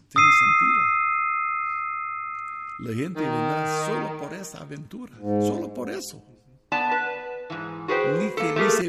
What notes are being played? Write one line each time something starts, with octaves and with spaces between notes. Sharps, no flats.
D#6 E6 C7 D#7
D#3
G#2
B3 D5 A5
B4
G#2 E3
F#4 G#4 B4 C5 G5
A#3 A4
A3 A#3 G4 G#4 A#4